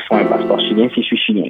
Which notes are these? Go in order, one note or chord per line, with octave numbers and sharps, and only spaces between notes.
F3 A3 C4 E4 F#4 G4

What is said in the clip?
soit un passeport chilien si je suis chilien.